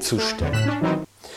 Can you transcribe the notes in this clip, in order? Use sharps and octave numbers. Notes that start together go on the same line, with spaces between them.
A3
E2 D3
A2 F#6 B6 E7
C#4 D4
D#3 E3 F#3 C4 D#4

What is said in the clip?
zu stellen.